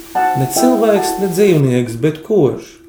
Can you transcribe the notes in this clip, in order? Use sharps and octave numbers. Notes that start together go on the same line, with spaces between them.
D#4 F#4 C5 F#5 A5
E4 A4 C5 E5 G5
F#4 A4 C5 F#5 A5
F#4 B4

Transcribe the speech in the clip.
Ne cilvēks, ne dzīvnieks, bet kož.